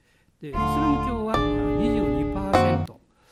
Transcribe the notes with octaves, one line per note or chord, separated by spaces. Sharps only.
D#1 D3 A3 F4
D1 G#1 D2 D4 G#4 D5
F#2 D#3 A#3 C4 F#4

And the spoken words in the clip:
でイスラム教は22%、